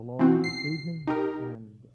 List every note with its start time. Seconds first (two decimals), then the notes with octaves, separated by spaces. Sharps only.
0.19 E3 F3 C4 F#4
0.44 C7
1.07 D#4 G4 A#4